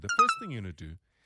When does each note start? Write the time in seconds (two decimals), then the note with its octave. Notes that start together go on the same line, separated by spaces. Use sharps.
0.09 F6
0.19 D#6
0.29 E6